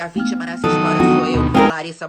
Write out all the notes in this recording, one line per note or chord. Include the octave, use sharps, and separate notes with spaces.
A3 B3 F6
D#3 F#3 A4 D#6
B3 C4 D4 F#4
D#2 B2
G#3 C4 D#4 G#4 A#4 F5